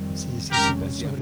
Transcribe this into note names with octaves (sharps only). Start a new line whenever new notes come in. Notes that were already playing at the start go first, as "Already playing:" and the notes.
Already playing: F2 D#3 G3 C4
F2 C3 D#3 G#3 C#4 G4 A#4